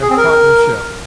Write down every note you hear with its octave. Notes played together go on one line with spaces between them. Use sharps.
G#4
C4
A#4